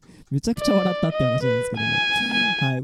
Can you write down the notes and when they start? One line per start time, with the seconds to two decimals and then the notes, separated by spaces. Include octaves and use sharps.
0.58 D5
1.12 D#5
1.43 B4
1.77 G#5
2.33 G#5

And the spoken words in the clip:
めちゃくちゃ笑ったって話なんですけども。はい。